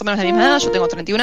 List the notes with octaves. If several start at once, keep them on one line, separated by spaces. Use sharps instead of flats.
F4
A#4